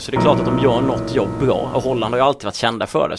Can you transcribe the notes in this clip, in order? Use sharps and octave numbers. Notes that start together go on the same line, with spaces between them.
B1 A#2 E3 A#5